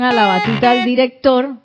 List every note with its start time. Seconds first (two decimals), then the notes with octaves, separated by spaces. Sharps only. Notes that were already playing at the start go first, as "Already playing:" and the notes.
0.11 G#4
0.44 C#2
0.63 F#4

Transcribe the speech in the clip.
a la batuta del director,